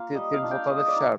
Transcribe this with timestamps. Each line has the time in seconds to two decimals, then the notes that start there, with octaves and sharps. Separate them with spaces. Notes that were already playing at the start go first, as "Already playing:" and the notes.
Already playing: A#3 F4 F5
0.15 G3 D#5
0.34 F5
0.43 D4 F4
0.51 G5
0.69 G#3 D#5
0.88 D5
0.96 D#4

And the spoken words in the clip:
ter, termos voltado a fechar.